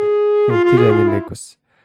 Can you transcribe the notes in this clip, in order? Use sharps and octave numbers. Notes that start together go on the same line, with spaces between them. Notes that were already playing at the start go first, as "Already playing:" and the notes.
Already playing: G#4
F4
F4
G#4
F4
E4